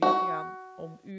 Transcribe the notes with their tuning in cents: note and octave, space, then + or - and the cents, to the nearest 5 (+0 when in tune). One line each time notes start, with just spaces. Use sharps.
F#4 +15